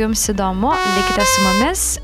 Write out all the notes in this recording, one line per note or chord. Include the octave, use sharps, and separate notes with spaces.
F#4
C5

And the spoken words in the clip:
jums įdomu, likite su mumis